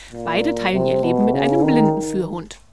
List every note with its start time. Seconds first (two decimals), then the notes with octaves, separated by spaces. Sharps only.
0.12 A#2
0.73 C3
1.03 B2
1.34 C#3
1.64 D#3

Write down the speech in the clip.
Beide teilen ihr Leben mit einem blinden Führhund.